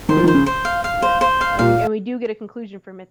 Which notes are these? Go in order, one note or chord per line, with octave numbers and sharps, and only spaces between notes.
D#3 C5
F3
D#3
C5
C#3
C5
F5
F5
C5
C5
F5
A#2 F5